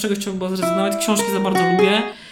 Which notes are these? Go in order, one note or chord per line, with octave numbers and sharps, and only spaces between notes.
E4
A#4
F#4
G#4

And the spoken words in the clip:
czegoś trzeba było zrezygnować. Książki za bardzo lubię,